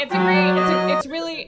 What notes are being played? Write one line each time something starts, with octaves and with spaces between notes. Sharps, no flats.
F#3 G5
D5
D#5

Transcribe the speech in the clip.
It's a great. It's a. It's really.